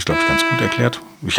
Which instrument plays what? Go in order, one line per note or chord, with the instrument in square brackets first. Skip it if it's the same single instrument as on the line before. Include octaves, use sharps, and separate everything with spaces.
[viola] E4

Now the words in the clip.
ich glaube ich, ganz gut erklärt. Ich